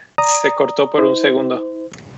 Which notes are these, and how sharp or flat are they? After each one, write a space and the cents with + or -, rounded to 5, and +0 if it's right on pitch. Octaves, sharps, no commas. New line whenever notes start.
D5 +0 A#5 +0 D#6 -5
E4 -40 C5 -30